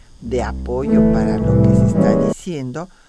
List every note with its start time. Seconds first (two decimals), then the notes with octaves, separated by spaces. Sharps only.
0.22 C2
0.84 D2 E3 A3
1.37 C2 A2 E3
1.95 E3 G3 G#3 A#3 C#4